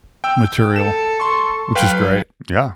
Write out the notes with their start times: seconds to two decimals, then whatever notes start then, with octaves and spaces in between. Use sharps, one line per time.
0.24 G5 E6
0.76 A4 E7
1.20 C6 C#6
1.75 F#3 B4 F5 G5